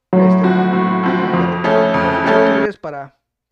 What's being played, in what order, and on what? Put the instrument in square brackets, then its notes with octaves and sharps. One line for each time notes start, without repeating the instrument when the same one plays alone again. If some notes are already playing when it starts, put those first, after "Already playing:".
[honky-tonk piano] A2 [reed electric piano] F#3
[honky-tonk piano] F3 C4 F#4
A2
F3 C4 F#4
[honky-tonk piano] F2 [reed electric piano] F3
[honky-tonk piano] C#3 A3 C#4 A4
F2
C#3 A3 C#4 A4